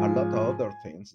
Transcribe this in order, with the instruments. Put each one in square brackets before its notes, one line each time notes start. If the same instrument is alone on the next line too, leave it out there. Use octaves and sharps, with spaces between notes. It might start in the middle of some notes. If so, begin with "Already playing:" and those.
Already playing: [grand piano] G#2 F3 G#5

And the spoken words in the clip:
a lot of other things